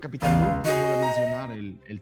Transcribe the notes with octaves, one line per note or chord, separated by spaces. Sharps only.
A1 E2 F5
C#2
F#4 G#4 D#5
A#5